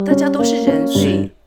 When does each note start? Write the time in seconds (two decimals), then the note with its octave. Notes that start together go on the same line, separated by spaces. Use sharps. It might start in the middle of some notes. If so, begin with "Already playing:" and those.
Already playing: G3
0.11 C#4
0.39 A#3
0.67 C#4
0.95 G2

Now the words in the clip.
大家都是人，所以